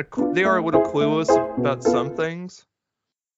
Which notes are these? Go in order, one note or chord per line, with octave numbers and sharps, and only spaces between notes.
B3 D4 F4
A3
E4 G#4 C5
A3
E4 G#4 C5
B2
B3 F4 A4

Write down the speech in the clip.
of cl- they are a little clueless about some things.